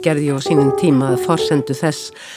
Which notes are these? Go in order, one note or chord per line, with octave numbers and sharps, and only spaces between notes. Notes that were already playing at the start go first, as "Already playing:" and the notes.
Already playing: F#4
G4
G#4
G4
F#4
A4